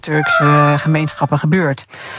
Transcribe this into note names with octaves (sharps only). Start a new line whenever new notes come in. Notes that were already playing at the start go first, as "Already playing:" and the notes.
G5
F5
E5
D5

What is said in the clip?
Turkse gemeenschappen gebeurt.